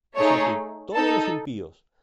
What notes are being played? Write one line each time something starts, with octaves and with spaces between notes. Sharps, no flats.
A3 D#4 G#4 C#5
D#4 A4 A5